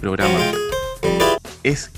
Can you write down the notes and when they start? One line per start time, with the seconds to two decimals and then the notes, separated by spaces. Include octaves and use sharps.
0.21 F3 F#3 C4 C#4 F4
0.38 G#3 F4 G5
0.53 G#4
0.72 C5
1.03 F2 G3
1.20 E4 F4 G4 G#4 B4 D5